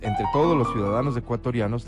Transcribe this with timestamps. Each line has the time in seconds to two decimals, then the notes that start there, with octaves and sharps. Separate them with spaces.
0.05 F#5
0.14 G5
0.24 A#5
0.34 B5
0.43 B2 A#3 C#4 C#6
0.65 D6
0.86 C#6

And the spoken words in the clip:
entre todos los ciudadanos ecuatorianos,